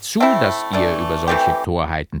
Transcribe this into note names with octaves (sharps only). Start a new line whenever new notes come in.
A3 C4 E4
E3 A3 D4
E3 A3 C4 G4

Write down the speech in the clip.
zu, dass ihr über solche Torheiten